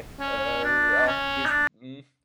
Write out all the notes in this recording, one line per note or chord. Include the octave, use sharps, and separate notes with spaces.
C#4
D4
C#4
D#4
D4